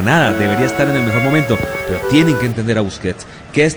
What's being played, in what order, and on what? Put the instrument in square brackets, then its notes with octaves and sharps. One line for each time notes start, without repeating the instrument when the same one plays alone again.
[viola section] A3 E4 F#5 [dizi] C#5
[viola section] F5
G4 A4
[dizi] B4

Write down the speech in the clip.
nada, debería estar en el mejor momento, pero tienen que entender a Busquets, que es